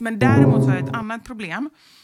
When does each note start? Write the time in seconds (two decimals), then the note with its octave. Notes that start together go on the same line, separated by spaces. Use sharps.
0.21 B2
0.29 A2
0.37 C#3
0.44 C3